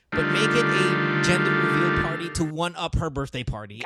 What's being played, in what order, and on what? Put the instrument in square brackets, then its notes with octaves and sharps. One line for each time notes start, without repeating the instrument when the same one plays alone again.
[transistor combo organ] D3 D#3 G3 A3 F4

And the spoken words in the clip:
but make it a gender reveal party to one up her birthday party.